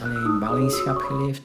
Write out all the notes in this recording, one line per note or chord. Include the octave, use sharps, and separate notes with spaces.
F#6
E6
D#4 D#6
G#4 C#5 D#6
F#4 E6
D#6
C#5 C#6
B5